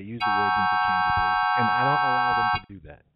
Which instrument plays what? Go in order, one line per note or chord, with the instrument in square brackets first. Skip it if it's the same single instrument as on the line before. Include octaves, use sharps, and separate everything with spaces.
[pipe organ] F#5 G#5 A#5 C#6 E6 G6